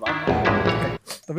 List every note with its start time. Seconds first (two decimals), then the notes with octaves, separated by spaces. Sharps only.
0.06 D#3 D4 E4
0.27 A#1 E2
0.45 A1 G2 G#3 A#3 E4 E5
0.66 A#1 E3 C#5